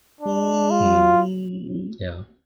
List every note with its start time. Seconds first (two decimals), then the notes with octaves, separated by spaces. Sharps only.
0.21 D4
0.70 F4